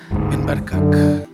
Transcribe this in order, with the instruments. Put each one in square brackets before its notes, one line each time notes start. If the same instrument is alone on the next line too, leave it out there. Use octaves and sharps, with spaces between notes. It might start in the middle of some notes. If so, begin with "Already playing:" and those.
[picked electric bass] G1 D2 G#2
[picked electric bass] F#2 [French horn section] D3 D4